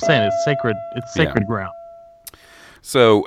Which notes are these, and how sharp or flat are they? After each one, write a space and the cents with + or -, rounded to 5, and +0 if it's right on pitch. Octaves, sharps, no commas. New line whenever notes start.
E5 +40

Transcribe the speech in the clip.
saying it's sacred it's Yeah. sacred ground So